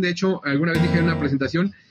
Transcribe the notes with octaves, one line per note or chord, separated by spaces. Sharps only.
F2 D#3 A#3 C4 E4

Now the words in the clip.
De hecho, alguna vez dije en una presentación